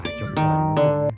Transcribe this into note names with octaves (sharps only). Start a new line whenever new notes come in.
D5
D#3
D3